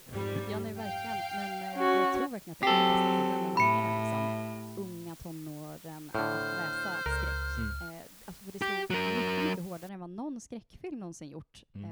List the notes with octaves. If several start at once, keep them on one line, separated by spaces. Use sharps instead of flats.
F2 G#2 G3
F5 G5
C#4 F#4
F#3 C4 G4 A4 C7
A2 B5 C#7
A2 D3 C5 F6
C#2 A#4
G4
F#3 A#4